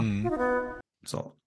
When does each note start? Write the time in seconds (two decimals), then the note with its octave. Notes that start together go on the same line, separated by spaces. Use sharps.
0.23 F4
0.30 D#4
0.38 B3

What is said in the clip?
Mhm. So.